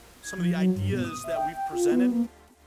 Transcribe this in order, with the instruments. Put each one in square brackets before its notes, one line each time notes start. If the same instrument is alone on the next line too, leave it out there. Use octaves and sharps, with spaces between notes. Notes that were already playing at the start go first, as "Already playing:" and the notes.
[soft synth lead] G#6
F3
F#3
G2
B2
D#6
E5
G5
G5
F4
B3
A#3